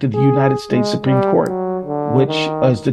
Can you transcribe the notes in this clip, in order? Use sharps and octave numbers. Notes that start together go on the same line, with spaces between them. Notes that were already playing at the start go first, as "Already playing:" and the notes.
G#4
G#3
G3
F#3
D3
D#3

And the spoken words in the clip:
to the United States Supreme Court, which is the